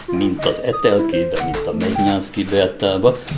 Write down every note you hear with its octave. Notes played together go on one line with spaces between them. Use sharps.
F4
D#5
D#6
E4
C5
F#5
A4
A3
G5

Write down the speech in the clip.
mint az Etelkébe, mint a Megnyánszki Bertába,